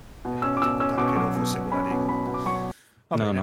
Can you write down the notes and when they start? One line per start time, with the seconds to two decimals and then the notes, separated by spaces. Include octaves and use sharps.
0.25 B2
0.42 C#4 E6
0.57 D6
0.62 B2 E6
0.80 C#4 E6
0.98 B2 D6
1.08 C#6
1.16 F#3 D6
1.36 B2
1.53 B2
1.72 C#4 B5
1.91 B2
2.09 B2 B5
2.27 B2
2.34 D6
2.45 F#3 C#6
2.56 C#6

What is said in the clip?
Ne hai parlato in puntata, credo fosse quella dei Goti. Va no, bene, no.